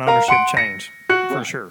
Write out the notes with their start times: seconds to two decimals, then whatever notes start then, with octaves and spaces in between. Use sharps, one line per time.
0.07 A#4 F5 A#5
0.28 F#5 C6 C#7 D7
0.57 A#6 C#7
1.09 F#4 F#6 C#7